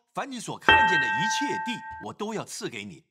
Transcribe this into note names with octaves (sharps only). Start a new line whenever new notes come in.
A5 G6 A#6 E7 G7